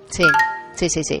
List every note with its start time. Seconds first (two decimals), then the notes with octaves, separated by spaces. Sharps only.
0.23 F6
0.29 G#6
0.34 A5
0.39 A#6